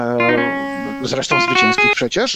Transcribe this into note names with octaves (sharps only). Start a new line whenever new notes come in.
F4
D#4
C#4
F4
F4
F#4
G#4